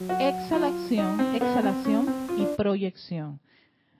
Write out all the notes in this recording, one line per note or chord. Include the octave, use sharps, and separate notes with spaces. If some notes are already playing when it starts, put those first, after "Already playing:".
Already playing: F#3
F#4
F4
D#4
C4
B3
C4
C#4
C4
F4
D4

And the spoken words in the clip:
exhalación, exhalación y proyección.